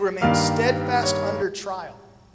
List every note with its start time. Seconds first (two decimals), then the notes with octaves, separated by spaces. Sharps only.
0.21 G2 D#3 G3 A#3 F5
1.03 C#5